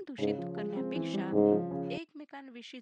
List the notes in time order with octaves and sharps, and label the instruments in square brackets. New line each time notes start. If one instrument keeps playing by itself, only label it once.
[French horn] G#2 [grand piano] C#3
[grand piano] F3
G#3
C4
E3
G3
[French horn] G#2 [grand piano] C#3
[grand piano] F3
C#3